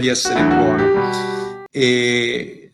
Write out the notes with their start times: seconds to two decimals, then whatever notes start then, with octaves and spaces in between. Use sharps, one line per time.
0.25 F#4
0.35 E2 D3 F#3 A3 E4
0.51 F#4
0.78 G4
0.94 B2 G3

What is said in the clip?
di essere buono. E